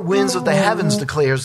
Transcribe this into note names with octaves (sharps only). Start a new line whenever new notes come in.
C4
B3
G3
F3
G#3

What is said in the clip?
winds of the heavens, declares